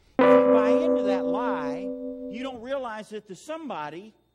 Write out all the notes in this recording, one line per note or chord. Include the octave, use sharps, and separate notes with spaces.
C4 B4 D5